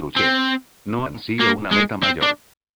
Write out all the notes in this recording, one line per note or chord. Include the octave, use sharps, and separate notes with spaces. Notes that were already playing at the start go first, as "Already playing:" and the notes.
C4
A#3
G#3
C4
D4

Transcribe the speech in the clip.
luché. No han sido una meta mayor.